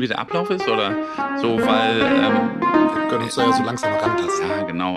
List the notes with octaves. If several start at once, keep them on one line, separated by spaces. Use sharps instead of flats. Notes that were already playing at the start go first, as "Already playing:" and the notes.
G#4
G4
D#4
C#4
A#3
C4
C#4
C4
C4
A#3
F4
D#4
D#4
C4
D#4
F4
G4
D#4